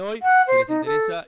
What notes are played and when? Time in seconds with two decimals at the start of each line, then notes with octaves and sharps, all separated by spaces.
0.22 F#5
0.47 C5
0.68 D#4
0.85 A4